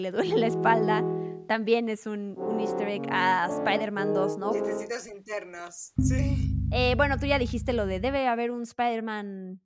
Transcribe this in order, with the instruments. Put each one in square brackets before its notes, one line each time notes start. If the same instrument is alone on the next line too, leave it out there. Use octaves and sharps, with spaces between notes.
[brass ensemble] E3 G#3 F#4
[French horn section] D3 F#3 C4 F4 G4 A4
C#3 A#3
F2 D3 A3 C#4 D4 C#5
D#3 G#4
D2 G#3 C4 E4 G#4 A4
[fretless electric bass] G1 C#2 C4 C#4